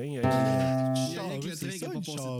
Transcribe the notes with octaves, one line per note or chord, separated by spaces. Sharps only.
C3